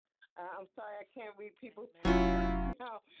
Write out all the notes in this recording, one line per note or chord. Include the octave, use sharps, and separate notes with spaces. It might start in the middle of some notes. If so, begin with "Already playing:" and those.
F1 F#3 C#4 E4 F4 C#5